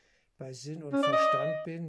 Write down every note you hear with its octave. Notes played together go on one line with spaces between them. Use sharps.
C#4
D5
D#5